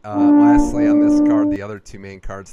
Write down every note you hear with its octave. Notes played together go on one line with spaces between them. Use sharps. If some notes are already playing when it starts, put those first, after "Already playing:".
A#2 F#3 A#3 D4
A#2 F#3 B3 D4